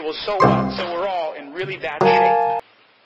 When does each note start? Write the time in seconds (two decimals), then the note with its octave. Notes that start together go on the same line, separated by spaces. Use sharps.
0.40 C2 C5 C6
2.01 F#3 A#3 G#5 A5